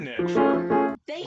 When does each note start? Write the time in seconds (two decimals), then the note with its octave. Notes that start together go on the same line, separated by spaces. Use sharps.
0.19 F3
0.35 A3 C#4 F4 G#4
0.53 F3
0.70 A3 C#4 F4 G#4